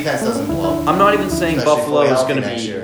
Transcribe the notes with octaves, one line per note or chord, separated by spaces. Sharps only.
A3
A#3
C#4
D4
D2 D3 F3 E4
E4
D4
C#4
D4
D2 D3 F3 E4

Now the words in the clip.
defense doesn't blow. I'm not even saying Especially Buffalo fully is healthy going to next be year.